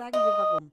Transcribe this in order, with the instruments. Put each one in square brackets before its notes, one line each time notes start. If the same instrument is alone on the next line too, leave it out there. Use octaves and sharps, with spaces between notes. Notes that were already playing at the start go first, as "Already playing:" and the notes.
[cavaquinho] D#5